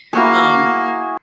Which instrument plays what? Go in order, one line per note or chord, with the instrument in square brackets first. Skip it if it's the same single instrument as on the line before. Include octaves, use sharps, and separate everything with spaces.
[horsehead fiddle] A#3 [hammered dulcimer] E4 F#4 G#4